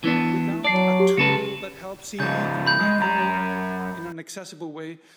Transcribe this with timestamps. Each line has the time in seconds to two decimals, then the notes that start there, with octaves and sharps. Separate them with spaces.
0.04 E3 B3 D4
0.64 F#3 D5 A5 C7
1.00 G4
1.17 C#3 A4 B4 C#7
2.20 C#3 F3 G6 A6
2.66 B5 G6
2.81 G#3
3.00 F#2 A#5